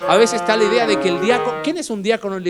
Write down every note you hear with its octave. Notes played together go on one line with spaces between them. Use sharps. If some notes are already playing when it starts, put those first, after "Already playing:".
F3 C#5
F5
F#4
D#3
C#3 D#4
F4
F#4
D#3 G#4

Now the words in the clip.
A veces está la idea de que el diácono, ¿quién es un diácono en la